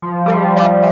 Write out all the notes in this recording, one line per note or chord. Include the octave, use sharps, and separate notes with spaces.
F3
G3
F3